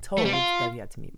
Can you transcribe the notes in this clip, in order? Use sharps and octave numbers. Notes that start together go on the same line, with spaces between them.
A3
G3
F4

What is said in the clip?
told that we had to meet